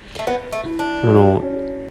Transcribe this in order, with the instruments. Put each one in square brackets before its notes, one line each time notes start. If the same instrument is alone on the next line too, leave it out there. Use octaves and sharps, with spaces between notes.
[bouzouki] A3
[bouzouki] B3 [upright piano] B4
[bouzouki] A3
[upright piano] E4
[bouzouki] D4
[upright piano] F#3
C#4